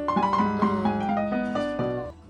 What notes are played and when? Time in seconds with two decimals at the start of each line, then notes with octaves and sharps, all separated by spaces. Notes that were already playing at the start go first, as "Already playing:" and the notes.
Already playing: D4
0.08 C6
0.16 G3 G#5
0.23 B5
0.33 C6
0.38 G#2 B5
0.62 G#2 C6
0.85 G#2 G#5
1.00 G5
1.08 G#2 F5
1.17 D#5
1.32 B3 D#5
1.55 D4 D5
1.79 B2 D5